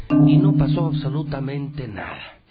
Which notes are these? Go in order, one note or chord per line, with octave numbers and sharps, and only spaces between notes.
D3 D#3 C4 D4